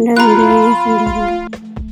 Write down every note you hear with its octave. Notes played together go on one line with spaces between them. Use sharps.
F4 A#5 B5 F#6